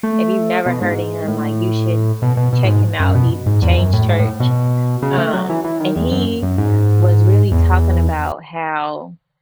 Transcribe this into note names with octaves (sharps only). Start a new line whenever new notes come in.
A3
B2
G#2
A2
B2
B2
B2
A2
G#2
F#2
B2
G#2
E2
F#2
A2
G#2
A2
B2
C#3
A3
F#3
E3
E3
D#3
E2
F#2
F#2
G#2
E2